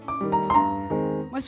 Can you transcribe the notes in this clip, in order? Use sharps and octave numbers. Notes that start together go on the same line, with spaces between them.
D6
D#3 G3
A#5
C6
G2 A#5
D#3 G#3 C4